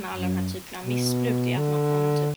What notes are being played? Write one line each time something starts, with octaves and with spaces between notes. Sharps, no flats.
F#2
B2
D3